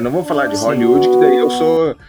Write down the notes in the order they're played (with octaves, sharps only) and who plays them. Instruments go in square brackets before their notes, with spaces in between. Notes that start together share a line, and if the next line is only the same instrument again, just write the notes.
[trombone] D4
[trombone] B3 [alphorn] F#4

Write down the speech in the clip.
Não vou falar de Sim. Hollywood, que daí eu sou.